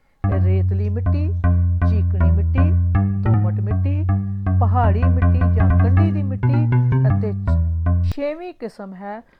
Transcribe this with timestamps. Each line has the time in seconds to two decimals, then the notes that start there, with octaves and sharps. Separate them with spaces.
0.24 G2
0.32 F#2
1.06 F2
1.44 F2
1.82 F2
2.21 E2
2.58 F2
2.95 G2
3.26 A2
3.34 G#2
3.71 F#2
4.09 G2
4.47 F#2
4.84 F2
5.03 F2
5.22 F2
5.41 F2
5.60 F#2
5.70 F2
5.79 F#2
5.97 G2
6.43 B2
6.54 A#2
6.72 B2
6.92 C3
7.10 G2
7.48 E2
7.86 F2